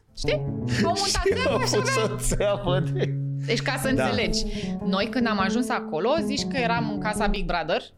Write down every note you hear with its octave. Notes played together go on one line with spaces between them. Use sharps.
D3
C#3
A2
B2
A2
G#2
F#2
B2
C#3
A3
G#3
A3
G#3
G#3
F#3
G#3
A3
G#3
A3
G#3
F#3
F3
D3
F#3
G#3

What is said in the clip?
știi? Au montat țeava și avea să țeavă de... deci ca să Da. înțelegi, noi când am ajuns acolo, zici că eram în casa Big Brother,